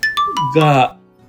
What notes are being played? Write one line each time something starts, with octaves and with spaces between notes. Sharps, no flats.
A6
D6
B5
C#6